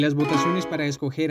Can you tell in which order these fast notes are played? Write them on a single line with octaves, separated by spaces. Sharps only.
F4 G#4 E4 C#4 B4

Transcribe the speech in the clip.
las votaciones para escoger